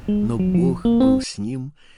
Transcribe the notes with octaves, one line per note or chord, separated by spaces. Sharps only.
G#3
F#3
F3
A#3
C4